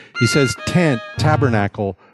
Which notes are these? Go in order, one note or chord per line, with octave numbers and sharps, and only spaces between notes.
F6 C7
D#5 G#5
G2 A#2 A#3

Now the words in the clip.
he says tent, tabernacle,